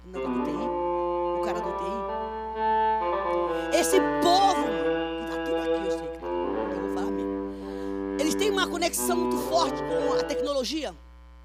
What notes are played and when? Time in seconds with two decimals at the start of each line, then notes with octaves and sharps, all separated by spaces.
0.15 C3
0.25 B2
0.40 D3
0.56 F3
1.53 A3
1.62 G3
2.08 A3
2.54 A3
3.01 F3
3.12 G3
3.24 F3
3.47 E3
3.92 D3
4.38 D3
4.53 D3
4.62 E3
4.84 E3
6.21 F2
6.45 G2
6.54 A2
6.64 G2
7.59 G2
8.97 B2
9.37 D3
9.43 C3
9.67 D3
9.90 E3
10.01 D3
10.11 E3